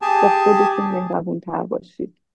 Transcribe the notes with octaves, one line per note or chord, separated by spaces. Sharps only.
G4 G#4 G#5 A5